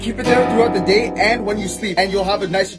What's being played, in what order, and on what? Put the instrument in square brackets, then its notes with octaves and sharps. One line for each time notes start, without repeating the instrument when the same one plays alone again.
[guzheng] F#2 F3 B3 D#4